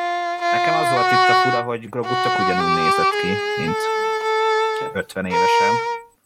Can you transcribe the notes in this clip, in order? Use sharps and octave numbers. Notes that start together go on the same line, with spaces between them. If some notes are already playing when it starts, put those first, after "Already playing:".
Already playing: F4
F4
F#4
F#4
G4
G#4
A4
A4
A#4